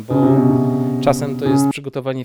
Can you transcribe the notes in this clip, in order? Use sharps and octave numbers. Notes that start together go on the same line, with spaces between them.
C#3
C3
B2
C3
C#3